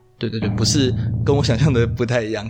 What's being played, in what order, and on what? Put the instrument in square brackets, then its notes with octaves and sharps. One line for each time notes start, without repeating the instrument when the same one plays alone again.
[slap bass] E1 A2 G3 D4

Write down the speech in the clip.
对对对，不是跟我想象的不太一样。